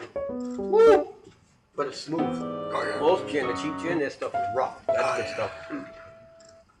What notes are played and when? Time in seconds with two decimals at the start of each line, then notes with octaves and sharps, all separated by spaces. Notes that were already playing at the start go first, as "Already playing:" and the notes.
0.16 C#5
0.29 B3
0.58 G3
0.87 D4
2.18 E3 B3 C4 G4
2.41 G#2 D5
3.10 C3 C#4
3.43 F#2 F#3 D#5 E5 C#6
3.86 A2 D3 A#4 C#5
4.34 F5
4.89 E5